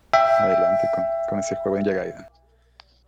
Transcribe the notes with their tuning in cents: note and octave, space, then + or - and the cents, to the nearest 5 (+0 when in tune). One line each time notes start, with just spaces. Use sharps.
E5 +15 G5 +10